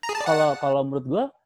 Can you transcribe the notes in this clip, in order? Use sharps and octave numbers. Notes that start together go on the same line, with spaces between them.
A#5
G#4
A5
D5
F#5